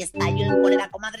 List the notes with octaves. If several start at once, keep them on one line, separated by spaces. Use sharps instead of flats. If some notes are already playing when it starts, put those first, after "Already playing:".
G2 C3 G3 A5
C#4 F#4 B4 D5